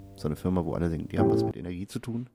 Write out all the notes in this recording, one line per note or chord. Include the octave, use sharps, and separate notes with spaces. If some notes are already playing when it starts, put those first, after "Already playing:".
Already playing: G2
A1 A2 E3 G4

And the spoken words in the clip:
so eine Firma, wo alle denken, die haben was mit Energie zu tun.